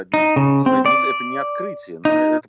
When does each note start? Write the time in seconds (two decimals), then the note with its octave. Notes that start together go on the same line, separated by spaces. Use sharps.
0.14 D#4
0.36 C#3
0.66 C4
0.86 D5
2.05 D#4